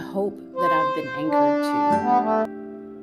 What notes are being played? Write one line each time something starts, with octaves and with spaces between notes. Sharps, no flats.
C5
D4
B3
A3